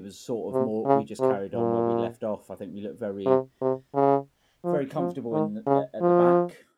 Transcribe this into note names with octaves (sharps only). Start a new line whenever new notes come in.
C3
C#3
C3
A#2
C3
C3
C#3
F3
F3
D#3
C#3
F3